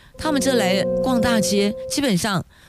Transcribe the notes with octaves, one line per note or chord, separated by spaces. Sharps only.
B2 F#3 A#3 C5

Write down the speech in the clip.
他们这来逛大街，基本上。